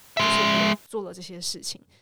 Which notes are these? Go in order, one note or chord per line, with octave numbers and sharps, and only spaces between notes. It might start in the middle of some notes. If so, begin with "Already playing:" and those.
G#3 E5